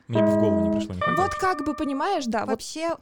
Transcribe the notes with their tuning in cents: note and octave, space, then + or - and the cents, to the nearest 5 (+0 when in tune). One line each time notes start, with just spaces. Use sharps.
G#3 +0 E4 -45
D5 +45 D6 +0